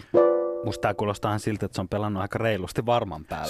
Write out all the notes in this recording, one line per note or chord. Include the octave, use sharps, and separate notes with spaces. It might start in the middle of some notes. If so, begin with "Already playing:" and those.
F4 B4 C5 D5